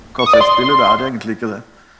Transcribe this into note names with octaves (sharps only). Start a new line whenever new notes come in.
C#6
D#6
D5
C6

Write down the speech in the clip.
kassettspiller, det er egentlig ikke det.